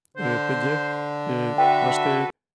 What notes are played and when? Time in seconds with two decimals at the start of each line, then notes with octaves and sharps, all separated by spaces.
0.17 D3 C5
1.58 F#4 A4 B4 E5 G5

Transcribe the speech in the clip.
E, taigi, e, va štai